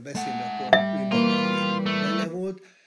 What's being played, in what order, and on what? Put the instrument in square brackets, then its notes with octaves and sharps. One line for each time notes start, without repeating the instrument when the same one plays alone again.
[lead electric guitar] G#3 F#5 [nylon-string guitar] A3
[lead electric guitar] G3 [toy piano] E5
[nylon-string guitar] E3 A#3 [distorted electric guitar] F4
[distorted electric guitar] A3